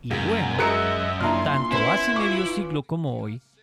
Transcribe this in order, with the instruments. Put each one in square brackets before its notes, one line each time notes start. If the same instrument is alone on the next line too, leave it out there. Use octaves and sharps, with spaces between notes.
[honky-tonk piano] C#2 [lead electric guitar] F#2
[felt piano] G#3 A#4 [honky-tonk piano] F#4 F#6 C#7 [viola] D#5 E5
[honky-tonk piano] A#2 D4 E4 [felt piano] A#5 F6 [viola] C6
[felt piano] B3 C5 [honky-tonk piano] C#4 B4 [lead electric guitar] E4
[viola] F4 [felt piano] C#6 D6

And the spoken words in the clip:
y bueno, tanto hace medio siglo como hoy,